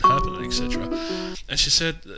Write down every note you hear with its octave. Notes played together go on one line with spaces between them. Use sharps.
F#3 C#6
F#3
B2
B3
E4
E4
F#3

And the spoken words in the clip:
happen, etc. And she said,